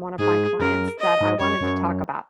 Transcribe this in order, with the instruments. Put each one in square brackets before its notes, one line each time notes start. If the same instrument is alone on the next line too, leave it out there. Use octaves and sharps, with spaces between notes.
[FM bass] G#2 [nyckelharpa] G#4
[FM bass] F#2 [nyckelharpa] A#4
[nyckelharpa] D#5
[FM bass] G#2
[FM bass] F#2 [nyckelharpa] C#5
[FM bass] F#2